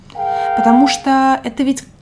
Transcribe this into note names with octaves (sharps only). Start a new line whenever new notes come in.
G#4 A#4 F5 G5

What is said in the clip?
Потому что это ведь